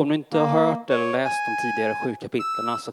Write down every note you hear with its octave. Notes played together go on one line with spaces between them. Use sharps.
A#3
C#5
G#5
E6